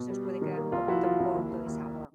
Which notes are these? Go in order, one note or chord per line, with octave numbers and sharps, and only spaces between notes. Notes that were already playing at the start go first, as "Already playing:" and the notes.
Already playing: B2
G3
G3
D#3
A#3
C2 F4
F3 E4 F#4
F3 F4
C2 E4
D#2
D#2
D#2